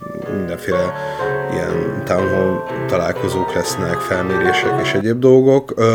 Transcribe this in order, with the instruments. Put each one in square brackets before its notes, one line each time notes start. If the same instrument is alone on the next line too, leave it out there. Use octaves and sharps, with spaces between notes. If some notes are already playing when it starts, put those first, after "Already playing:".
Already playing: [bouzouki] D5
B2 G#3
D3 F#3 A3 C#5
C#3 F#3 A3 C5
C#3 E3 G3
C3 E3 A3 C5
C3 E3 A3
C3 D#3 G3 B4
A#4
A4
C3 F3 A3 G#4
G#4
A#2 G3 A4
G4
F#4
C#3 E3 G3 F#4
E4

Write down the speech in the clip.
mindenféle ilyen town hall találkozók lesznek, felmérések és egyéb dolgok,